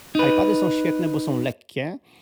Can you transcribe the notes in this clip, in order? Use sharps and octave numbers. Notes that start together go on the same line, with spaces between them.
D#4 B4